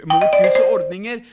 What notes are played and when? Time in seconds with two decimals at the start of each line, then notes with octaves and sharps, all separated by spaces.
0.10 G5
0.22 D#5
0.33 D5
0.44 C5
0.55 C5